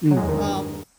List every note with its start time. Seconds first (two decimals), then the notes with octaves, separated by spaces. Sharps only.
0.11 F#3
0.17 G#3
0.22 E2
0.28 D#3
0.34 G2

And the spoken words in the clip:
Mm. Um,